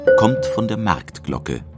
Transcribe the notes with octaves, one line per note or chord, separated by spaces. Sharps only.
C5